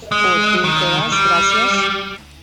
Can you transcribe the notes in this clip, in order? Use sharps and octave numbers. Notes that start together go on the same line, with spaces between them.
G#3
D#3
G3